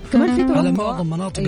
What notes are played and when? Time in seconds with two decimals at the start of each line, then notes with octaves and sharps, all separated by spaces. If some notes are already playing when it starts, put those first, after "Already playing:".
0.15 A#3
0.28 B3
0.39 C4